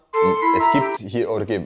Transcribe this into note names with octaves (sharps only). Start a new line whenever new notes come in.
A4 C6
E4 B5
E5 A#5
G4